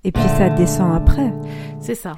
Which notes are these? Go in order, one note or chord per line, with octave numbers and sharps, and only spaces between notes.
A#2 D3 G#3 A3